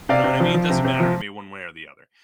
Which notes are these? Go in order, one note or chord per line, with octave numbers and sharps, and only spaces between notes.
C3 D5 F5
C3
F3
F3
C3
C3
F3